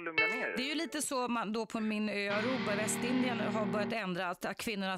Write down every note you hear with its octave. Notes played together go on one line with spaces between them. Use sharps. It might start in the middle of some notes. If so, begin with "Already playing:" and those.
A4
G3 A#3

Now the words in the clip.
lugna ner er. Det är ju lite så man då på min ö Aruba i Västindien har börjat ändra att, att kvinnorna